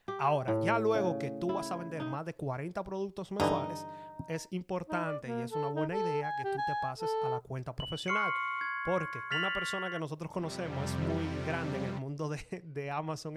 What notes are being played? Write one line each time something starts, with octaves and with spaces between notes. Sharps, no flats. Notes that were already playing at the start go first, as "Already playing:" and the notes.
G4
A2
C#3
E4
D#4
G2 D3 E3 D#4
D#4
D5
A#3
A4
D#4
A4
G#5
G4
G#5
A4
F#7
C6 C#6 F6 C7 C#7
G#6
F6 A6 B6 F7 F#7
F2 C3 G3